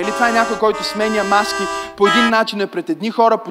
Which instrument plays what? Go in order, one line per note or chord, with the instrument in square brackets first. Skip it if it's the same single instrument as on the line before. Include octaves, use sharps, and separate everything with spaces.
[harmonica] C#4 E4 G4
D4 D#4
E4 G4
[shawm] E4 [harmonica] F4 D#5 G#5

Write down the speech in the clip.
Или това е някой, който сменя маски по един начин е пред едни хора, по